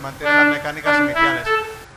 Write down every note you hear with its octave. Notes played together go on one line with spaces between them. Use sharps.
D4
D4
E4
A4